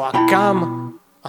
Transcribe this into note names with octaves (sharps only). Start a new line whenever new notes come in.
B2 E4 F4 G5 B5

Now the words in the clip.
a kam a